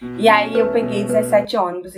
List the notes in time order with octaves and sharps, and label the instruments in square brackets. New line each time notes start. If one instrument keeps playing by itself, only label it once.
[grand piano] B2
[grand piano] C#4 [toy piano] A5
[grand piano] A3 [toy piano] B4
[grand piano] B2
[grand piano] B2 [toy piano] B4